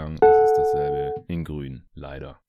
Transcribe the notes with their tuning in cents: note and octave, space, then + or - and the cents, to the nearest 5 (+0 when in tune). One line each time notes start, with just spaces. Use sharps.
A4 -10 F#5 -5